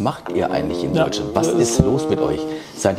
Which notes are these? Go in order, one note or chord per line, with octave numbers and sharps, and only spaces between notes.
F2
F#2
F2
F#2
G#2
A#2
A#2
C3
D#3
D#3
D#3